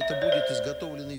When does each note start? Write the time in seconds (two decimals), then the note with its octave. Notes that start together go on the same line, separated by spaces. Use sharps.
0.01 E5
0.11 C#5
0.22 D5
0.32 C5